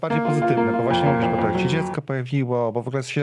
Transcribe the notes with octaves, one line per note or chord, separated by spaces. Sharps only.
A#3
F4
F4
A#3
F4
F2
A#3
F2
F2
F#3